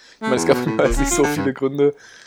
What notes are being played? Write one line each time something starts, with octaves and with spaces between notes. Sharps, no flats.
A3
E2
B2
A2
A#2
C#4
F4
D3
G2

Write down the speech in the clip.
Ich meine, es gab bei mir jetzt nicht so viele Gründe.